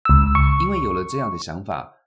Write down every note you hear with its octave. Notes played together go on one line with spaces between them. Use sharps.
C#2 E6
C#6